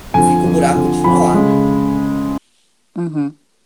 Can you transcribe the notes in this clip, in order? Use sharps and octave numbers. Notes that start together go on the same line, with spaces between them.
F2 D3 F3 G#5
F2 D3 F3
F2 D3 F3
F2 D3 F3 B5
C#3 G#3